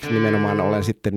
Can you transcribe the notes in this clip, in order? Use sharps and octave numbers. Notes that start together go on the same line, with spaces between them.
D3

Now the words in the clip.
nimenomaan olen sitten